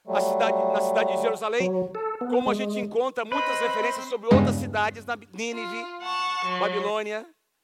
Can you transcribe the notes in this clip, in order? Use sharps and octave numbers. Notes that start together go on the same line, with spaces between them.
F#3 G3 A3
F#3
A4
B3
G#3
C4 B4 D#5 B5
E2 G2 C#3 G#3
F4
F#5 A5 C#6
F#3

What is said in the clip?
cidade, na cidade de Jerusalém, como a gente encontra muitas referências sobre outras cidades, na Nínive, Babilônia,